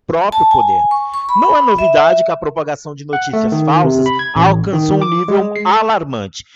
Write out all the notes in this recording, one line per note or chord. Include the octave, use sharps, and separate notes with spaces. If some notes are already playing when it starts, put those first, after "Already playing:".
A5
G#5
C#6
C#6
B5
E5
F#5
A3
D#3
C3
B5
G#6
A1
D#3
D6
G#3
C7